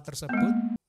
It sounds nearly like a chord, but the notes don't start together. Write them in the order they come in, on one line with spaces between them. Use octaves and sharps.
B3 G#3 A#3